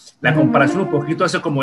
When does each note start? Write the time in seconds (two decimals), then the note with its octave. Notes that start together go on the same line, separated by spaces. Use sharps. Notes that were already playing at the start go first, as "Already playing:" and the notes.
0.24 D#3
0.35 D#4
0.47 A#3
0.58 D4
0.69 F4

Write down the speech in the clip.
la comparación un poquito hace como